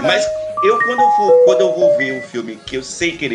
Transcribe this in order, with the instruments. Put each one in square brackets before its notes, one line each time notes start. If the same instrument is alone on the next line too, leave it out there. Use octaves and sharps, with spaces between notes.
[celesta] D#5
D6
A#6
G#5
B4
D#5
D5
B6